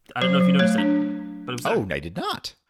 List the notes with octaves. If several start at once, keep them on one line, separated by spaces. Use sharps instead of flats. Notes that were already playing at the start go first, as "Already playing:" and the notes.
F#3 C5
F#3
A3 C#5
D4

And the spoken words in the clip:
I don't know if you noticed that, but it was there. Oh, I did not.